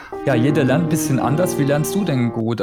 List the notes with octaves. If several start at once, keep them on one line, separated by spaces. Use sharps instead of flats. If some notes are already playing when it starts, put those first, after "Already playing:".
D#4 G4
D#3
A#2 C4
A#2
D#3 D#4
D#3
A#2 G4
F3